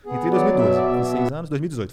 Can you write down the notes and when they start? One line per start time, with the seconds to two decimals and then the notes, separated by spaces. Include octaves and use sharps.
0.06 B3 G#4
0.32 F#3 D5
0.59 B2 E5
0.75 D5
0.85 B2 E5
1.12 B3